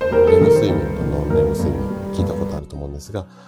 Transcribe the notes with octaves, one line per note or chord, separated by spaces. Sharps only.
C5
G3 A#4
A4
D#3 A#4
C5
G2
D#3
G2 A#4
G2
G3
G2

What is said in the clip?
レム睡眠とノンレム睡眠聞いたことあると思うんですが、